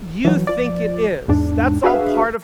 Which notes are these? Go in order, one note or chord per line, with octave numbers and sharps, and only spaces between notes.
E3 F#3
F3 D5
E2 G#2 D4
D4 F#4 G#4 B4 E5 F5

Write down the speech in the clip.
you think it is. That's all part of